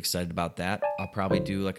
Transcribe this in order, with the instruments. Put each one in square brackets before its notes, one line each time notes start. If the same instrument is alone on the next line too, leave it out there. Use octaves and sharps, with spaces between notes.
[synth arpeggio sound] D5 G#5 A5
D#7
A#1 F#2 D3 F#3 E4 C5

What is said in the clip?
excited about that. I'll probably do like